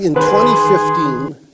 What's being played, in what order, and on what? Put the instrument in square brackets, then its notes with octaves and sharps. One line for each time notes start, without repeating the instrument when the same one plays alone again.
[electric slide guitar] D#3 [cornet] G#4 [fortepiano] B4 [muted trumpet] C6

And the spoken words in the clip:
in 2015,